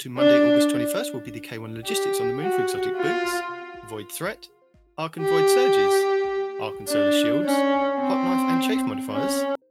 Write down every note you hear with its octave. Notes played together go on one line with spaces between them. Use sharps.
D4
G4
F#4
F4
G4
D4
C#4
C4
C#4